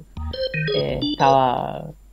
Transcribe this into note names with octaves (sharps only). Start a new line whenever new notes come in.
D#2
C5
D#3
G#4
A1
D4
B4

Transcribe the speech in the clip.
estaba